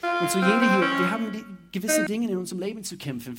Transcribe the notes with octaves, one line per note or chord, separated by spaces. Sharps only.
F4
C4
C4
C#4
D#4